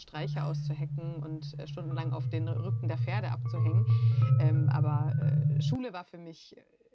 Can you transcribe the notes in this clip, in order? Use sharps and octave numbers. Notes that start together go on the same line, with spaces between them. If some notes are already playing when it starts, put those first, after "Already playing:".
D3
D3
C#3
C#3
C3
B2
A2
A#2
B2
A#2
A2
A#2
A#2
C#3
C3
D3
D#3
D3
C#3